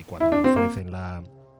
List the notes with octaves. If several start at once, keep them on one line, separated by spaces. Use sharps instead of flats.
E4
D4
C4
A#3